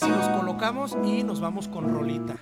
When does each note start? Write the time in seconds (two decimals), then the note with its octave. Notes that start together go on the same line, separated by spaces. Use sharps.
0.02 A#2 G#3 C#4 D#4 F#4 G#4 B4
0.91 G#3 B3 E4 B4
1.81 A#2 A#3 E4